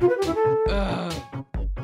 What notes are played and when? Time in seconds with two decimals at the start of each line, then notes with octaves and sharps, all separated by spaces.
0.01 F4
0.09 B4
0.18 G4
0.26 E4
0.34 A4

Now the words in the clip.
Ugh.